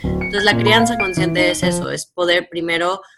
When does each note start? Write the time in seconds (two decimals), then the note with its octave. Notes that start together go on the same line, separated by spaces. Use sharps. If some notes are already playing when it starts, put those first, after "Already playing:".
0.04 D1
0.21 C#7
0.38 G#6
0.52 A#2
0.66 B5
0.80 F5
1.00 D7
1.17 E3
1.37 D#4
1.50 G7
1.62 F3